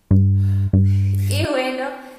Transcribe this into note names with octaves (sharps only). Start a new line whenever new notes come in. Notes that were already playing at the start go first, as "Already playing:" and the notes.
G2
G2